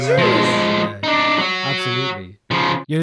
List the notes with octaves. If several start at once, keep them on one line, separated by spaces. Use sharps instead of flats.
F3 G#3
D4 D#4
F#3 F#4
C#3 F3